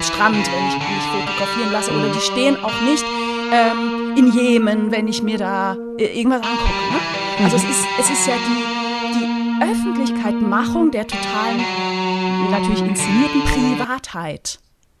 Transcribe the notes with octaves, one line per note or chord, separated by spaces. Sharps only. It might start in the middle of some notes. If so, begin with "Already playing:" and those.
Already playing: E3
C#3
D3
G3
A#3
A#3
G3
E3
G3
G3
G3
G3
F#3
A#3
G3
F#3
D3